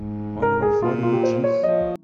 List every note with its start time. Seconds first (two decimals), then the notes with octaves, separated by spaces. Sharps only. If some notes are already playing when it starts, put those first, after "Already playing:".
Already playing: G#2
0.42 A#4
0.62 G#4
0.82 A#2 F4
1.03 F4
1.13 G4
1.23 C5
1.44 C#5
1.63 F3 D#5